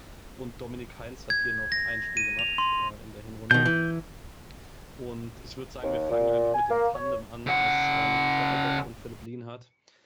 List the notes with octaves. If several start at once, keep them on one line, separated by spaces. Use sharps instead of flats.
G#6
A#6
D#7
F7
C6
B2 D#3 G6
E3
D#2
A#2
G#5
A#3
C#5
C#3 F#5